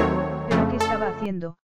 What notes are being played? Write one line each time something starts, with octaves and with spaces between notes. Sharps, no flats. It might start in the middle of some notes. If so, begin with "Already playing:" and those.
Already playing: D#2 D#3 F#3 A3 C4 C#5
F2 C#3 A3
A4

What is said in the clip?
Pero ¿qué estaba haciendo?